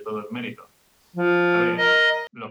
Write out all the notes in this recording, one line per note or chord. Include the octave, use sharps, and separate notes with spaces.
F3
A#4 D#5